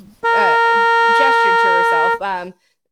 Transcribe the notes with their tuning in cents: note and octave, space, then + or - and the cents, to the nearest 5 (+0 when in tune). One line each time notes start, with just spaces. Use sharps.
A#4 -10